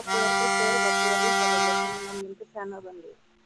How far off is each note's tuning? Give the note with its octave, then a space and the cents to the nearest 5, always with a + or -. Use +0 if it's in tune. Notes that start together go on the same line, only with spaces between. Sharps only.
G3 +0 F5 +0